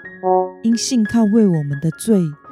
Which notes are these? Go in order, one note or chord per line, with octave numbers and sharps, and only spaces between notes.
F#3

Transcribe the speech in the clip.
因信靠为我们的罪